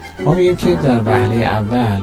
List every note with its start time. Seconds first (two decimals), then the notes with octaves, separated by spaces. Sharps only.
0.18 B2 F#3 C#4
0.62 E1 E2 D#3
1.06 E2 B2 G#3 B3 F#4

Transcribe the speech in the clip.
ما میگیم که در وهله اول